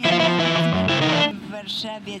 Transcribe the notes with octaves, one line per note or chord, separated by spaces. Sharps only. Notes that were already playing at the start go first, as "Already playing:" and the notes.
F3 E4
F4
E4
F3
E3 E4
E3
F#2
C#3 E4
D#4
E3
D4